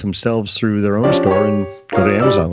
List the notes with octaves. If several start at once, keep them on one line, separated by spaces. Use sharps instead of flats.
F3 C#4 D4 G4 D5
G4 C#5
F4 A#4 C#5 F5 D#6
G3 D5 E6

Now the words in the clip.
themselves through their own store and go to Amazon.